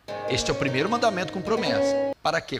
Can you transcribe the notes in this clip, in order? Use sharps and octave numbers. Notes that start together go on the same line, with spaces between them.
G#2 D#3 G#3
A#3
C#4
D#4
D#4
A#3
B3
C#4